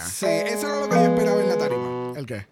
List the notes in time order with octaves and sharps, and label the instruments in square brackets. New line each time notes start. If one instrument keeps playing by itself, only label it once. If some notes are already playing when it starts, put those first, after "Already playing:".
[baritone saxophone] G#3 [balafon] D5 E5
[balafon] F3 B3 F5 [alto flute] B4
[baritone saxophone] B2